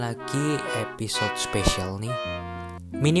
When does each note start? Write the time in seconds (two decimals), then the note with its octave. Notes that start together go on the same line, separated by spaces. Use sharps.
0.19 G#3 D#4 F#4
0.66 B4
1.13 B3 D#4 F#4 B4
1.60 D5
2.07 A#3 F4 D#5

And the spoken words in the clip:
lagi episode spesial nih, mini